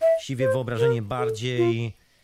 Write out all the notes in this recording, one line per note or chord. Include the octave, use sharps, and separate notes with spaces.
E5
C5
A#4
A4
F4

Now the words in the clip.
Właściwie wyobrażenie bardziej,